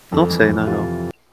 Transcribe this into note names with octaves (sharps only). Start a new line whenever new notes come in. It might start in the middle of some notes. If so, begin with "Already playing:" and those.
F2 A4
E3
F2
C3 F4